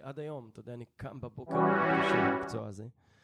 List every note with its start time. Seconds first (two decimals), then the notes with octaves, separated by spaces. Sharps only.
1.46 E3 G3 C#4 F#4